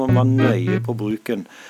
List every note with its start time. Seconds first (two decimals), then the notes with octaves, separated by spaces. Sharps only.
0.09 A#2 F#3
0.38 A#3 D#4 G4
0.67 F#3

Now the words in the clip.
vi må være nøye på bruken.